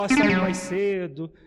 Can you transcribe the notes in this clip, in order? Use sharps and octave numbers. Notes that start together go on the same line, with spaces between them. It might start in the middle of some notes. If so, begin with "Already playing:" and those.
C4
D4
G#3
F#3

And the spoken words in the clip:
a sair mais cedo,